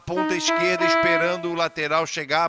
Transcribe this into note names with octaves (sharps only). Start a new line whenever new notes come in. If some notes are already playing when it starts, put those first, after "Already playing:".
D#4
E4
E4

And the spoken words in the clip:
ponta esquerda esperando o lateral chegar